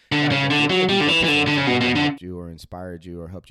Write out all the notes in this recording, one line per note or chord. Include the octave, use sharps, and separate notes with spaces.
D3
C#3
D3
F#3
G3
D3
E3
E3
D3
D3
C#3
B2
B2
D3